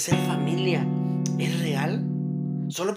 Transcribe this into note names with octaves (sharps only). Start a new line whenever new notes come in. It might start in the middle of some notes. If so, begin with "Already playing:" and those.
D3 F#3 B3 F4 F#4 C#5